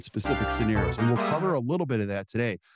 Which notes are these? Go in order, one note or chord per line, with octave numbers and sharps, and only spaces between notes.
C2 D4 G4 F5 G5
C2 F2 B2 A4 C#7
G#3 A#3 D#4
G3 G#3 A#3 E5 D#6
D#3